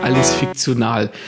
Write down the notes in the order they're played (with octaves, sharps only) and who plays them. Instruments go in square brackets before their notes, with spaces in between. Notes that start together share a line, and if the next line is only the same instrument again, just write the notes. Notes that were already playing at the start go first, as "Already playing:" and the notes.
Already playing: [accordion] F#3
[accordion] E2 [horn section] E3